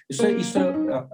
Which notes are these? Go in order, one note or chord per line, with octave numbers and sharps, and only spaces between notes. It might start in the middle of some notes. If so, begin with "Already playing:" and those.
A#3
C#4
D#4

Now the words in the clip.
Isso é, isso é,